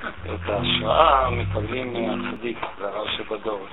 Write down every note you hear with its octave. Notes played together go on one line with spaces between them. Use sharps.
F2
C3 F3 B3 F4
A1
G2 E3
A2
G3 B3 F4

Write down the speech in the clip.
את ההשראה מקבלים מהצדיק והרב שבדור.